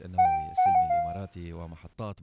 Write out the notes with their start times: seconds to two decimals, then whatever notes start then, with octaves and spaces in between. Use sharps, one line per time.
0.18 F#5
0.25 G5
0.57 F#5
0.66 G5
0.75 F#5
0.90 F5